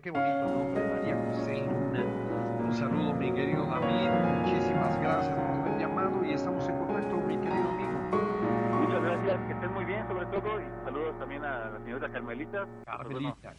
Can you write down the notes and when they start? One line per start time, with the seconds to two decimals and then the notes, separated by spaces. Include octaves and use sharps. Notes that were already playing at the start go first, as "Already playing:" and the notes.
0.15 C#4 F5
0.44 B1
0.75 G#3 D#5
1.06 A#2
1.36 C#4
1.67 B1
1.98 G#3 B4
2.30 A#2
2.59 A#3
2.91 F2
3.21 F#3
3.52 D#3
3.75 B4
3.82 A#3 C#5
4.03 F5
4.13 F2
4.24 G#5
4.44 F#3 G#5
4.74 D#3 F5
5.05 C#4 F#5
5.37 C#2
5.66 G#3 G#5
5.97 B2
6.28 C#4
6.59 C#2
6.89 G#3 G#5
7.20 B2
7.46 G#5
7.51 B1 A#5
7.82 B1
8.13 G#3 C#6
8.42 A#2
8.73 B1 C#6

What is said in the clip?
qué bonito nombre, María José Luna. Un saludo, mi querido David. Muchísimas gracias por haber llamado y estamos en contacto, mi querido amigo. Muchas gracias, que estén muy bien sobre todo y saludos también a la señorita Carmelita. Carmelita,